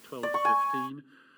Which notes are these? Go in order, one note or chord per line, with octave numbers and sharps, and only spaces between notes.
D5
C#6
G#5